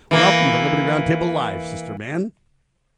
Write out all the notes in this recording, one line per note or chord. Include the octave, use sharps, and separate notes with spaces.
E3 A#3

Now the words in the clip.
Welcome to Liberty Roundtable Live, Sister Mann.